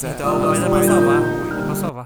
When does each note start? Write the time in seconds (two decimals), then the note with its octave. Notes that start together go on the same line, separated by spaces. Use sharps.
0.23 A#2 G3 D4 D#6
0.54 A#2 G3 D4
0.87 A#2 F3 A#3 D#4 G6
1.18 A#2 F3 A#3 D#4
1.51 D3 G3 A#3 D#4 F6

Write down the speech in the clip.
mais, é. Então Ah, eu mas gosto é pra mais salvar. do Woody. É pra salvar.